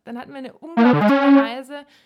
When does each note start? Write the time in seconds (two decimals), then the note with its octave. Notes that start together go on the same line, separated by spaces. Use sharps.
0.77 A#3
0.85 B3
0.93 D3
1.01 G#3
1.09 C#4